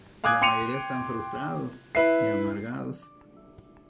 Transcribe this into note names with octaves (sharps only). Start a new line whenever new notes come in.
F5 G#5 D6 D#6 F#6 G#6
G5 C6 D6 C#7 D#7 F7
E4 B4 E5 C7